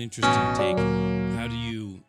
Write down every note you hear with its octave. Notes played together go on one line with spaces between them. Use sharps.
A1 B2 C#4
F#3 D5
D2 A#2 A#3